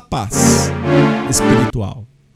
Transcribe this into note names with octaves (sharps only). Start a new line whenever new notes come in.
F2 C#3 G3 A#3
D3 A3 C#4 F4
A2 G3 D4 A4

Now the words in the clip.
paz espiritual.